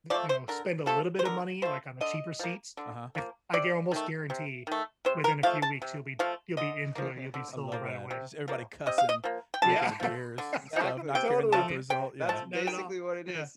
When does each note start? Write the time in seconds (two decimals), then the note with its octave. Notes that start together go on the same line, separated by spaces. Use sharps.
0.10 F3 A3 D5
0.29 C5
0.48 D3 A#4
0.86 F3 A3 A4
1.19 C5
1.25 D3 A#4
1.62 F3 A3 C5
2.01 D3 D#5
2.39 F3 A#3
2.77 D3
3.15 F3 A#3
3.53 C3 D5
3.92 D#3 A3
4.30 C3
4.67 D#3 A3
5.05 C3 C5
5.24 A#4
5.43 F3 A3 F5
5.62 A5
5.82 C3
6.19 F3 A3 F5
6.57 D3 D#5
6.95 F3 A#3
7.34 D3
7.72 F3 A#3
8.11 C3
8.48 F3 A#3
8.86 C3 D#5
8.98 F5
9.09 D#5
9.24 F3 A#3
9.54 G5
9.62 D3 A5
10.00 F3 A3
10.38 D3
10.76 F3 A3
11.15 C3 G5
11.52 F3 A3 A5
11.90 C3 G5
12.28 F3 A3 A5
12.67 D#3 G5